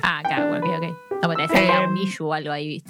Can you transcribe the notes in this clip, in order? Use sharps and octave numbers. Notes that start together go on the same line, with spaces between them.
G5
D4
B4
G4
E6
E4
C5